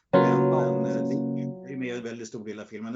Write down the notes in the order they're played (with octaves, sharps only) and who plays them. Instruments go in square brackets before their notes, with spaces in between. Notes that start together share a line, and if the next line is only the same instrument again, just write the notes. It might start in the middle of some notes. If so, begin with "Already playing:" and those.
[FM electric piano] C#3 A#3 C#4 [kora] F#3 F4 B4